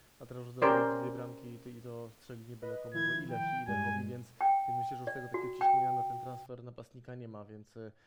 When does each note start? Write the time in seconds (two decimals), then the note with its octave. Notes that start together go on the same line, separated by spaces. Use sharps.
0.62 C#4 G4 A#4 C5 D5
2.62 B4 D#5
2.94 D#3 F3 E4 G#6
3.30 G5
3.67 G2 G3 G#3 G#5
4.41 G5
5.07 D5
5.34 F#4
5.61 G5